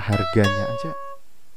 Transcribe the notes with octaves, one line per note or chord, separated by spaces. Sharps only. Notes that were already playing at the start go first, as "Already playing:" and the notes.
E5
C#5